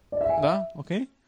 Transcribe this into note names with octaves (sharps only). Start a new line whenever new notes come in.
D5
E5
G#5
E5